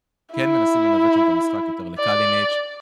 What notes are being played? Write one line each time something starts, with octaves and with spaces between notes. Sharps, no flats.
E4
D5